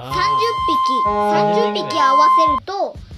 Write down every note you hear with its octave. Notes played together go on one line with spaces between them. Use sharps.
C6
G#3
C6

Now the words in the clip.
あー。30匹、30 30匹合わせると、